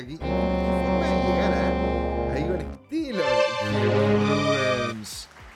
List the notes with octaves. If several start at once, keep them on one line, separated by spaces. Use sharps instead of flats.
C#2 A#2 F#3 G#3 C4
C5 D5 A5
G#2 G#3
D#5 D6